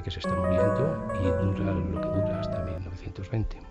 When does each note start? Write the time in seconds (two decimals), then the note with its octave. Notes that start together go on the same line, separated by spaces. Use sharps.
0.24 F#3 C#5
0.43 G#1 D#5
0.58 B4
0.62 G#2 C#5
0.82 A2
1.00 B1
1.09 C#5
1.20 B1 B4
1.39 F#3
1.58 D#3
1.77 D#3
1.96 F#3 D#5
2.14 G#2 D#5
2.33 A1 E5
2.53 C#5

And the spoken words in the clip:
que se está muriendo y dura lo que dura hasta 1920.